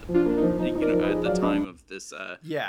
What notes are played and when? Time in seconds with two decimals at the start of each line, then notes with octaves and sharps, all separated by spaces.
0.09 F3
0.14 D4 F4
0.26 A#3 D4
0.37 D#4
0.42 F3
0.58 F3 D#4
0.75 D#4
0.82 A#4 D5
0.91 F3
1.03 B4 D#5
1.09 G#4
1.25 F#3 D5 F5
1.42 D4 B4 D#5